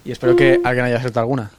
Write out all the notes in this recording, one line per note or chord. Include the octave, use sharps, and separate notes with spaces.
F4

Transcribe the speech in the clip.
Y espero que alguien haya acertado alguna.